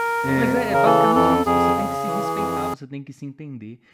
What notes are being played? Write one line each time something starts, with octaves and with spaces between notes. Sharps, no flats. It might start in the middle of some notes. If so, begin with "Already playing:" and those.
Already playing: A#4
F2
C#3
A#4
E3 A4
F2 A4
F2 G#4
C#3
E3
F2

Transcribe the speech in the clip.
É, Mas é, basicamente é isso. Você tem que se respeitar, você tem que se entender.